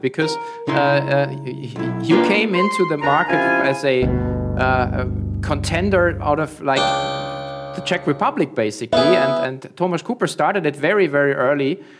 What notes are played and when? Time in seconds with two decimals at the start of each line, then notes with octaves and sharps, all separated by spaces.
0.21 A#4
0.67 C#3 D#4 E4 C6
1.76 B1 E4
2.11 A#3 D4 F4 A#4 B4 G5
2.54 C6
3.02 D#2 D4 A#5
3.28 C3 F3 C#4 E4 F4 G#5
4.02 G1 D2 B2
6.76 C#2 D4 G5
8.93 B3 G#4 E5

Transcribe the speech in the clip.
because uh, uh, you came into the market as a, uh, a contender out of like the Czech Republic, basically. And, and Thomas Čupr started it very, very early